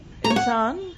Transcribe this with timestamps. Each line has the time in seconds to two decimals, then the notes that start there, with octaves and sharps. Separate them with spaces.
0.24 A#5
0.30 C#5
0.36 F#5